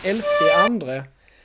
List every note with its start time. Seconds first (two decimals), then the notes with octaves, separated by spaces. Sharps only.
0.21 D5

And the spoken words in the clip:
11 andra